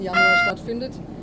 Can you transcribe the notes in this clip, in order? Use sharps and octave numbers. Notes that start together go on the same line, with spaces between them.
F5